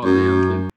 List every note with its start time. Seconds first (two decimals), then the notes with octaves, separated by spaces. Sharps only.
0.05 F#2